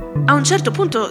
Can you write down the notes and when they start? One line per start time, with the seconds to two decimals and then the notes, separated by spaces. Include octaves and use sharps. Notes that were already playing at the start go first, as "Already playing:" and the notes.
0.16 D3
0.23 C#3
0.31 D3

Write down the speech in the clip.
A un certo punto